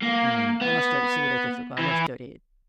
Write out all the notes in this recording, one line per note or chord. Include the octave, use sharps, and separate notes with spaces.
A#3
B3
E3